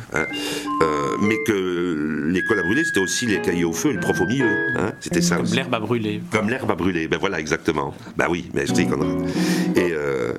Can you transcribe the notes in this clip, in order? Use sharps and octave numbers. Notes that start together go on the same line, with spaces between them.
C7
D4 F7
D4 C6
A4 C7
G#6
A#2 G#4
D#2 A2 F3 G6
E4 G#4 A#4 G#6
F3
B2 F#3 A#3 B3 C#4 F#4
E2 C#4 F#4 C#5 C6
F3 F#3 B3 C4 D#4 F4
G#4 A4 B4 C5 D5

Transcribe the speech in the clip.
Hein. Euh, mais que l'école a brûlé, c'était aussi les cahiers au feu et le prof au milieu. Hein. C'était ça. Comme l'herbe a brûlé. Comme l'herbe a brûlé. Ben voilà, exactement. Ben oui, merci Conrad. Et,